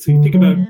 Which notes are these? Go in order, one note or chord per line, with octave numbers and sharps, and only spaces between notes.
D3
F#3